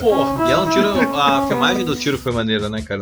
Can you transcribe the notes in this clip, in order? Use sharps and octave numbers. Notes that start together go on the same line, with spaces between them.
C#4
E4
E4
C#4
C#4
B3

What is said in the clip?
pô. E é um tiro. A filmagem do tiro foi maneira, né, cara?